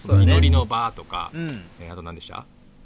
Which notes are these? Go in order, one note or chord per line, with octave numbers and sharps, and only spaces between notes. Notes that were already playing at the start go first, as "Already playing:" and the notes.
G2
F2
E2